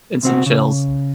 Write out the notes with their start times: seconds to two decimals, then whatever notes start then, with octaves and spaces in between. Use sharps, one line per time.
0.23 C3 C4 F#4
0.46 C#3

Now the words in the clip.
instant chills.